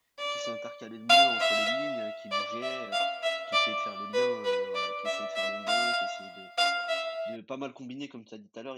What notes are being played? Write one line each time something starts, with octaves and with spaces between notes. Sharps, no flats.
D5
F5
E5
D5
E5
F5
E5
D5
B4
B4
D5
E5
E5
F5
F5
E5